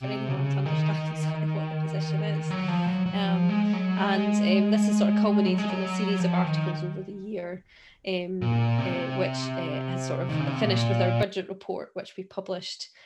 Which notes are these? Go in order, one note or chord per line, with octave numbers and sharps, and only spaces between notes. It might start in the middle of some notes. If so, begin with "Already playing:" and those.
Already playing: C3
C#3
D#3
F#3
F3
F#3
F#3
F3
G#3
F#3
G#3
F#3
G#3
F#3
F3
D#3
A#2
C3
D#3
C#3
C3
A#2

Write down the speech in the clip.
for anyone to understand exactly what the position is. Um, and um, this has sort of culminated in a series of articles over the year, um, uh, which uh, has sort of finished with our budget report, which we published